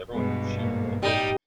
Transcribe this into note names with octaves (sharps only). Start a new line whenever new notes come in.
G2 B2 G#3 B3
G#2 A#3
F#2 A2 G3 D#4